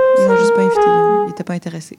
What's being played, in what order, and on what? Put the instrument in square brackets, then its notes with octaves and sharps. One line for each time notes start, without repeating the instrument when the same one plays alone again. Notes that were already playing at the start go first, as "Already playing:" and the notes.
Already playing: [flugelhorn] C5
A#4
G#4